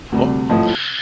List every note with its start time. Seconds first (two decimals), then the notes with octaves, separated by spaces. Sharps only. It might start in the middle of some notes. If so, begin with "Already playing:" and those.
0.12 D2 C3 G3
0.49 A2 F3 D#5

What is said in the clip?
Ó.